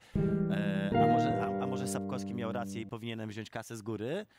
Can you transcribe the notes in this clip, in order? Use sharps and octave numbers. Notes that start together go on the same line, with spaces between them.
E3 G3 G#3
A#2 D#3 A#4 F5
G2